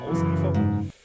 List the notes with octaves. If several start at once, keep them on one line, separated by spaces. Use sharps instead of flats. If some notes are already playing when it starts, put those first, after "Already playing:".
Already playing: B2
F#2 C#3 E3
G#2